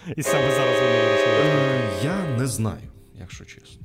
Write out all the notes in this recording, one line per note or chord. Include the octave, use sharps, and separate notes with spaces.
D#4 G4 G#4 C5 C#5 E5